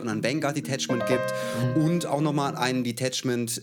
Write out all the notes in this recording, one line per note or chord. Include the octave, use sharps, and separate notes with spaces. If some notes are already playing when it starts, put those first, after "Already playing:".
Already playing: C4
D#3
D#4
A#3
G3 C5
D#5
C5
C3
A#3
D#3
D#4
F3
D#3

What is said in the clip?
und ein Vanguard Detachment gibt mhm. und auch noch mal ein Detachment